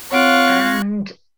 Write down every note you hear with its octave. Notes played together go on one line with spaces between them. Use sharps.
C4 F4 C#5 F5 F#5 C#6 F#6 D7